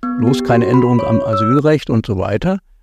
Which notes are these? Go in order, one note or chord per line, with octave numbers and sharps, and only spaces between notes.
B3
G4
F#4
B5
C#5
E6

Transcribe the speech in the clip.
bloß keine Änderung am Asylrecht und so weiter,